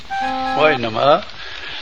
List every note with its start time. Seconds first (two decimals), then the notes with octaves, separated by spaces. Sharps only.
0.10 G5
0.22 C4 G#5
0.45 G#5